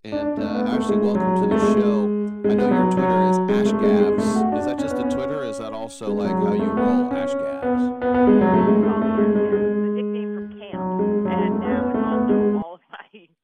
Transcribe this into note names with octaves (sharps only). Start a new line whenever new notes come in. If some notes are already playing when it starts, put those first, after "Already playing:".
D4
A3
B3
A3
G#3
F#3
G#3
A3
G#3
G#3
B3
F#3
F#3
G#3
A3
G#3
G#3
A3
F#4
D4
C#4
B3
C#4
G#3
F#3
G#3
A3
B3
C#4
B3
B3
B3
G#3
F#3
A3
G#3
A3
A3
G#3
G#3
G#3
F#3
G#3
F#3
G#3
A3
B3
C#4
B3
A3
B3
G#3